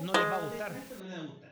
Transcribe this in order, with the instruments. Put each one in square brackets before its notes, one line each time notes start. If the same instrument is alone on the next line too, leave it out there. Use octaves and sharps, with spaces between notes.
[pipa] G#3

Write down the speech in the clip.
No les va a gustar. No les va a gustar.